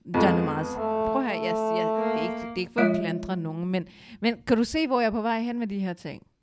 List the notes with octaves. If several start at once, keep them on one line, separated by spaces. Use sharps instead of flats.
F2 G#3 B3
A3
A3
A#3
F3 G#3 F4 C#5 E5